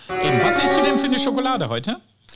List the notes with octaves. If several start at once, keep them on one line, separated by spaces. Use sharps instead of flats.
F#3 F#4
G3 F#4
F4
C#4 F#4
C#4 G4